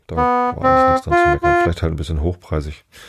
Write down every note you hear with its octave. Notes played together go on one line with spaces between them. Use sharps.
B3
C4
F4
F4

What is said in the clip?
Da war eigentlich nichts dran zu meckern. Vielleicht halt ein bisschen hochpreisig,